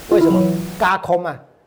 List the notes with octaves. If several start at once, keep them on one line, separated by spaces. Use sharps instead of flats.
F4
E4
F#3
E3